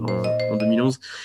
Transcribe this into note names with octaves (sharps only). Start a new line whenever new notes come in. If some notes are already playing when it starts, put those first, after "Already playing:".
Already playing: A#2 A#3 D#4
C5
D#5
C5
D#5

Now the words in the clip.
en, en 2011.